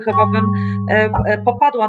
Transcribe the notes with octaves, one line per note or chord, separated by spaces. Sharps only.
G#2 G3 C#6